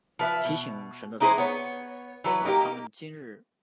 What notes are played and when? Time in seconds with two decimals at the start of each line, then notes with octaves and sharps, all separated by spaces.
0.19 F3 B4 E5
0.45 B2
1.20 A#3 D#4 E4 G#4 B4 C5
1.38 B3 C#5
2.24 E3 F#3 B4
2.45 A#3 D#4 F4 G4